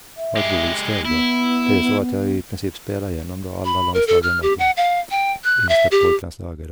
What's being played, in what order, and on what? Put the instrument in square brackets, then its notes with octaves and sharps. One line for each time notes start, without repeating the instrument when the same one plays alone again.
[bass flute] E5
[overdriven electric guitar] G#3 G4
[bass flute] B3 [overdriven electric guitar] E4
[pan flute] B5
A#4
A4
F6
G4
F#5
F5
G5
F#6
E5
G4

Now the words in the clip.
var ett roligt steg då. Det är så att jag i princip spelar igenom då alla landslag därifrån yngsta pojklandslaget